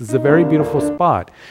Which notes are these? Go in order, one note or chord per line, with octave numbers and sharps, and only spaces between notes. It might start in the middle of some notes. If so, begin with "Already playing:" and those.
D#4
C2 C3 F3 A#3 D4
D#2 D3 F3 A#3
D4